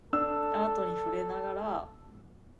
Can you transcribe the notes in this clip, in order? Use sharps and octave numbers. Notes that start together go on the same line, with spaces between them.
D4 A4 E6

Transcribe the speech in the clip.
うアートに触れながら